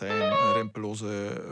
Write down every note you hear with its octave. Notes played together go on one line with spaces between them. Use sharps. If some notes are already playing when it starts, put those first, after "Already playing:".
A4
D#5
C#5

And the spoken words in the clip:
hij een rimpeloze